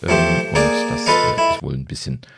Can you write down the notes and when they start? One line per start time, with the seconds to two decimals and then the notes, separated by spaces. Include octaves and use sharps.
0.08 F3 A3 G4 C5
0.55 A#3 G#4 D5
1.07 F4 A4 B4 D#5 F5
1.38 E4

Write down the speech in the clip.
Ähm, und das äh, ist wohl ein bisschen